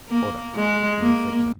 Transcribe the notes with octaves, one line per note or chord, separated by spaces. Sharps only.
A#3
G#3
A#3